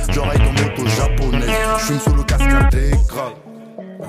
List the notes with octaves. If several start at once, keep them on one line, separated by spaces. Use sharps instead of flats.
F#2
F#2
A2
G#2
A2
C#3
A3
C#4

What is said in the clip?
Je ride en moto japonaise. Je fume sous le casque intégral.